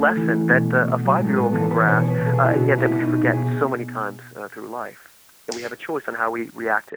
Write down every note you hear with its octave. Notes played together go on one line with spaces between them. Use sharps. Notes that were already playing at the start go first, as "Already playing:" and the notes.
Already playing: A3
E3
B2
B2
F#3
A2 G#3
B3
E3 A4
B4
B2 C#5
B4
B2
A4
G#4
E4
B2 F#4
E4
B2
D#4
B2 E4
G#4